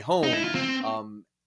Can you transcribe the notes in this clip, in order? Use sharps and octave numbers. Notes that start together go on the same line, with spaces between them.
D#4
E4
F4
C4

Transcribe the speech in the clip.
Home, um,